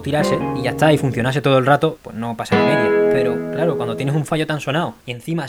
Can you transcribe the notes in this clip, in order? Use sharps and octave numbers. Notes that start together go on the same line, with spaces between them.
G3 F4 B4 C5
D#2 C#3 A#3 G#5 C6
E3 G#3 B3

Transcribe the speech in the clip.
tirase y ya está y funcionase todo el rato, pues no pasa ni media. Pero claro, cuando tienes un fallo tan sonado y encima